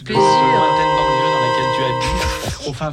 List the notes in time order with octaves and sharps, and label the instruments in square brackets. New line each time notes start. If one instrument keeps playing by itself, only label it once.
[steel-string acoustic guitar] D#3 G4 [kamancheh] C5 B5 [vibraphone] A#5